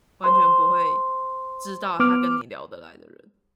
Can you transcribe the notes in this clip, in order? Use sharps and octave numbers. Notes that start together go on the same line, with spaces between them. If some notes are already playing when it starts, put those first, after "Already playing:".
C5 C6
B3 D6 F6